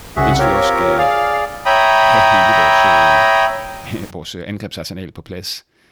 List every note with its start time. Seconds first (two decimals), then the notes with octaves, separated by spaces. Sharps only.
0.16 C2 C#3 F#4 G#4 E5 F#5
0.38 C4 F4 G4 A#4 C#5
0.98 G#4 D5 F5
1.65 C#5 E5 G5 A#5 B5 D#6